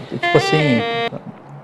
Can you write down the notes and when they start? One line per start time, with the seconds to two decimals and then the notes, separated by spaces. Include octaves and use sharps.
0.23 F4
0.41 G4
0.60 D4
0.79 A#3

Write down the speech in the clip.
tipo assim,